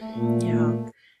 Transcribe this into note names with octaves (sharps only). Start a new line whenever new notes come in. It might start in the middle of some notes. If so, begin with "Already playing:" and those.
Already playing: A3
A#2
A#2